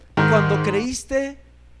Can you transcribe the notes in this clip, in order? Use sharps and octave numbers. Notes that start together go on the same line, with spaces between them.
G#2 D#3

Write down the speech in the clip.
cuando creíste?